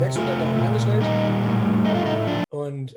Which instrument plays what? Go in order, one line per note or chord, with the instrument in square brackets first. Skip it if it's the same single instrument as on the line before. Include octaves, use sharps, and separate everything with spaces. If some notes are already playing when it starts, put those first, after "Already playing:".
Already playing: [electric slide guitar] C3
A3 F4
A#2
G3 D#4
A2
A3 D#4
F4
D#4
F3 D4